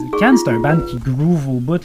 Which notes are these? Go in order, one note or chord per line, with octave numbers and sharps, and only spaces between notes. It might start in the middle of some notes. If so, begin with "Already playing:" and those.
Already playing: D#4
G#4 C#6
F4
F4
B4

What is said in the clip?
Cannes, c'est un band qui groove au bout.